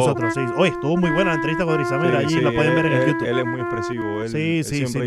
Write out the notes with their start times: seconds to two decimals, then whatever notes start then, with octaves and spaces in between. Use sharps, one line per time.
0.03 F4
0.14 F4
0.19 E4
0.35 F4
0.93 F4
1.01 E4
1.66 F4
2.22 F4
2.31 E4
2.43 F4
2.54 E4
2.65 E4
3.30 F4
3.44 E4
3.57 F4
3.96 E4